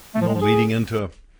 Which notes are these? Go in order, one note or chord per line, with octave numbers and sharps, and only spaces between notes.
A3
F3
G#3
F3
G#4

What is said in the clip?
you know, leading into